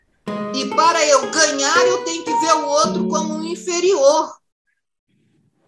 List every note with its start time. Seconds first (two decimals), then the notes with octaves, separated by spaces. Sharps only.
0.28 G#3
0.72 A4
1.23 G#4
1.76 B4
2.27 A#4
2.84 F#3 A3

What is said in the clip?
E para eu ganhar, eu tenho que ver o outro como um inferior.